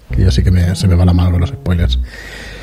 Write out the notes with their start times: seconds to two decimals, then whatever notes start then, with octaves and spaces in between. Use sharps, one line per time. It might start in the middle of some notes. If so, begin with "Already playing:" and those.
0.10 B1
0.64 E3
0.80 F3
1.14 C#4
1.38 C#3
1.79 B1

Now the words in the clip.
que yo sí que se me va la mano con los spoilers.